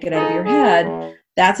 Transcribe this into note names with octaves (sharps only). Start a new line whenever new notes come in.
D#4 F4 G#4 A4
D3 G#4
E2